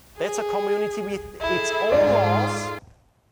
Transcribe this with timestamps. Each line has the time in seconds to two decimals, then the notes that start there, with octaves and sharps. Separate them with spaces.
0.18 G#4
1.41 E4 G#4 A4
1.92 G#2 F4 D5